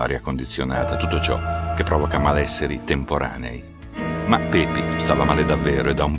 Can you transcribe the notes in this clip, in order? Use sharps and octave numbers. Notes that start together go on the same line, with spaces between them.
E2 D#4 D5 F5
A#3 E5 F5 A5
E2 A#3 D#4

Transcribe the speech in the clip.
aria condizionata, tutto ciò che provoca malesseri temporanei. Ma Pepi stava male davvero e da un